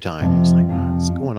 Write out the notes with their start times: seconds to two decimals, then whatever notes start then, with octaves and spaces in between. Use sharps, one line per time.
0.21 F2 C3 F3
0.69 F2 C3 F3